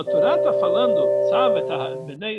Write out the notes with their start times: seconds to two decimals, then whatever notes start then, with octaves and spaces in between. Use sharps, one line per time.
0.07 C3 D5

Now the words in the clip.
a Torá está falando Tzav et Bnei